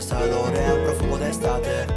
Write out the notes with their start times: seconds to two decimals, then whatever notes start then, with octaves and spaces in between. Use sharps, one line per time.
0.18 F4 A#4 C5 F#5
0.44 C3 E3 F3 F4 G4 A#4
0.65 E4 G#4 A#4 C5 C#5 F5
1.01 G3 F4 G4
1.19 G3 A3
1.41 A#4